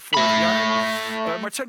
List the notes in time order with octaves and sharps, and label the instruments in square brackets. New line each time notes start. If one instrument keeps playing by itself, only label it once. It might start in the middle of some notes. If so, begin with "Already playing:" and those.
[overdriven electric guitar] A3 B5